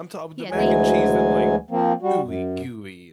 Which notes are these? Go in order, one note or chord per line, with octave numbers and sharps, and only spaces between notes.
D2 E3 F#3 G#3 G#5
F3 A#3 C4
G3 F#4
F#2